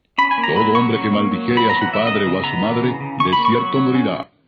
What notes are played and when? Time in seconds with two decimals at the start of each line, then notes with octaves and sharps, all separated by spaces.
0.18 C#4 B5
0.31 G#5
0.38 A#3
0.44 A#5
0.56 F#3 B5
0.75 F#3 C#6
0.94 C#4
1.13 A#3
1.31 F#3
1.51 F#3
1.57 B5
1.69 B3 A#5
1.81 F#5
1.87 E3
1.94 E5
2.06 C#3 D#5
2.26 C#3
2.44 B3 A#5
2.63 E3
2.82 C#3
3.00 C#3
3.20 C#4 C#6
3.33 B5
3.38 A#3
3.45 C#6
3.57 F#3
3.76 F#3
3.95 C#4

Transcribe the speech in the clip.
Todo hombre que maldijere a su padre o a su madre, de cierto morirá.